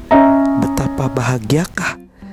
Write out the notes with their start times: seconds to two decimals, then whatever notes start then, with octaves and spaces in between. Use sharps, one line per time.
0.11 C#4 D#5 E5 A#5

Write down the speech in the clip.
Betapa bahagiakah